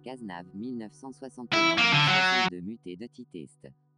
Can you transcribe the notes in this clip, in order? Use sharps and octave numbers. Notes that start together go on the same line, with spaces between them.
E4
A#3
D3
F#3